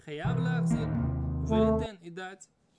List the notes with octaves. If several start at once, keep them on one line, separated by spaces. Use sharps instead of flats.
C3 E3
D1 D#3 A#3
D#2 C3
A3